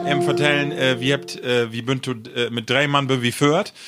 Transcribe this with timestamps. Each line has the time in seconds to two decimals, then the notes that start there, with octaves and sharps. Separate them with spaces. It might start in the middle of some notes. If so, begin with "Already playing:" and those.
Already playing: D3 F3 A3 F4
0.24 A#4
0.30 A4